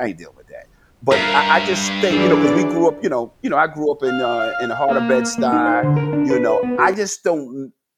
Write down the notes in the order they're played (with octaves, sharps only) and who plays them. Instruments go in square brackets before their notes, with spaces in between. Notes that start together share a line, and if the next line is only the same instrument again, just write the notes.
[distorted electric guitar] G2 [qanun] A#4 A#5 [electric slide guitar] E5 F5
[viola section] E3 F#3 D5 [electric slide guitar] D4 G#4 A4
[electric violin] F5
A#3
[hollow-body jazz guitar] A#3
D#4
C5
D3
A#4
D4
B4
B4
B3
F#4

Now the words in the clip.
I ain't dealing with that. But I, I just think, you know, because we grew up, you know, you know, I grew up in uh, in the heart of Bed Stuy. You know, I just don't.